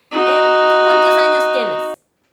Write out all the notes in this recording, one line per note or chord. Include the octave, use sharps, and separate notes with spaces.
D#4 F#4